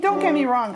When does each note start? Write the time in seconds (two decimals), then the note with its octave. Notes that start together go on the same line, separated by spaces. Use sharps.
0.07 F#3
0.10 D4
0.12 G4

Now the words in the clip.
don't get me wrong,